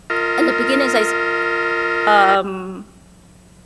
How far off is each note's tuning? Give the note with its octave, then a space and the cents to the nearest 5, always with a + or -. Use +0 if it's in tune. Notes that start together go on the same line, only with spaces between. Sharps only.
F4 +0 A#4 -25 D#5 +30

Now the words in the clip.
in the beginning says, um,